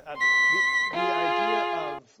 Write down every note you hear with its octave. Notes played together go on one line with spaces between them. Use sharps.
C6 B6
F4 G#4